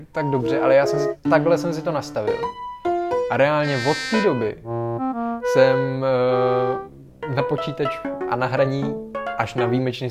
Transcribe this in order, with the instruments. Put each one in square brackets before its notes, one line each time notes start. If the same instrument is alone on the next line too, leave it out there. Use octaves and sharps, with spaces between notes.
[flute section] A#5
E4 A#4
F4 G#4 D#5 E5
[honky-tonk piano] D3
A#4
B5
F4
B4
[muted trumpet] C4
[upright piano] B4
[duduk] A#2
C4
A#3
B4
G4
[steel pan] A#4
B4
E5
E5
C#4
F#4
D5
A3
C#5
F5
F#4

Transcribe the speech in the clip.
tak dobře, ale já jsem si, takhle jsem si to nastavil. A reálně od té doby jsem eh, na počítač a na hraní až na výjimečné